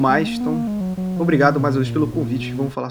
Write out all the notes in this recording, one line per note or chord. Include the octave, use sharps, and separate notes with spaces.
G#3
A#3
B3
A#3
G#3
F#3
F#3
F3
D#3
B2
A#2
A#2
B2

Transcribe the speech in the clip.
mais. Então, obrigado mais uma vez pelo convite. Vamos falar